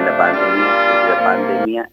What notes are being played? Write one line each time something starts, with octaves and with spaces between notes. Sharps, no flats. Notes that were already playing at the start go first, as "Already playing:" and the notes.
Already playing: C3 F3 A3 D4
A#2 G3 D4 F4
C3 F3 A#3